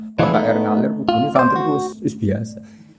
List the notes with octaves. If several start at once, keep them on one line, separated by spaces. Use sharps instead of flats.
E3 F3 G#3 B3 D4 E4
A3 B3 D#4
F4
C5 D5
F#4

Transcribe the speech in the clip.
pakai air ngalir kudune santri wis biasa.